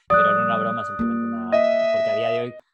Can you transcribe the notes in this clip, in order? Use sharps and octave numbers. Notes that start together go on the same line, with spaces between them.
F3 G3 D5 D#6 F#6
A#3 F4
D#5 E5